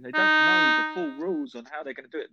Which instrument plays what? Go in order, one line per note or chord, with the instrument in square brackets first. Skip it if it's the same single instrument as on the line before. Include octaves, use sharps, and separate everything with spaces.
[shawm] D#4